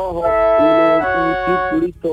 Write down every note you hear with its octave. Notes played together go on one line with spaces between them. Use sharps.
E4 A4 E5
F#4 C#5 F#5